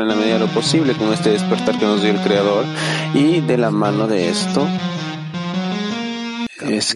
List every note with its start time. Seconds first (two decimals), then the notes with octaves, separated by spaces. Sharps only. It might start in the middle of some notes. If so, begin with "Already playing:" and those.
0.10 A#3
0.28 F#3
0.47 D#3
0.66 C#3
0.85 D#3
0.99 D#3
1.10 F3
1.35 F#3
1.55 A#3
1.60 B3
1.78 G#3
1.97 F#3
2.15 F#3
2.35 D#3
3.84 C#3
4.22 G#3
4.40 F#3
4.59 F#3
4.78 F3
4.97 D#3
5.34 F3
5.54 F#3
5.72 G#3
5.91 A#3